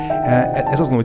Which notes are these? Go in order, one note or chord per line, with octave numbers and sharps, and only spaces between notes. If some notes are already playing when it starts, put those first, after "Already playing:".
Already playing: D#3 F#5 A5
E5 G5
G5
C4 D#5 F#5
G5
A5
D#3